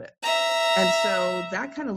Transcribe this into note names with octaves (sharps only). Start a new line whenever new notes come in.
E5 A#5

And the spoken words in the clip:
it? And so that kind of